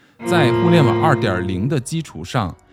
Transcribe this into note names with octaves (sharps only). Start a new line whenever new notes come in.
A2 F3 A#3